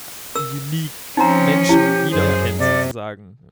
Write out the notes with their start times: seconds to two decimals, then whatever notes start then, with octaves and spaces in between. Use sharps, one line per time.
0.35 A#4 E6
1.17 F3 C4 C#4 D#4 A#5
1.69 E4 G4
2.12 F#2 G#4 C5
2.59 C3 D5